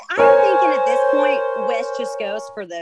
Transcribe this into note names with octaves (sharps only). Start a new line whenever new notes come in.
A#4 C5 C#5 G#5